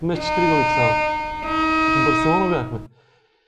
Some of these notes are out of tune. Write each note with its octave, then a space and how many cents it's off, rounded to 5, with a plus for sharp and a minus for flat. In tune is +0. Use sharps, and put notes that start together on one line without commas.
D#4 -30
D#4 +30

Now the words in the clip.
мещиш триъгълник само. Като Барселона бяхме.